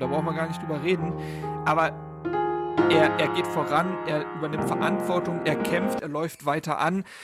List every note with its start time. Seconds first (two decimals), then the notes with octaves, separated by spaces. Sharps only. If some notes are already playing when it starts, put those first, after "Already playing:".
Already playing: F2 F3 F4 G#4
0.98 D#2 D#3
1.42 G#4
2.25 F4
2.33 G#4
2.77 G#2 F3 F4
2.92 G#4
3.05 F4
4.52 G#3
4.58 C2 C3 F3 A#3
4.80 G#3
5.48 A#3
5.60 G#3
5.70 A#3
5.82 C4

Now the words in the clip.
Da braucht man gar nicht drüber reden. Aber er, er geht voran, er übernimmt Verantwortung, er kämpft, er läuft weiter an.